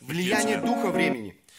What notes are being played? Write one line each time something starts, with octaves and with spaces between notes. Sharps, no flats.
A#3 C#4
A#3 C#4
F#3 A#3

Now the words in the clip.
Влияние духа времени.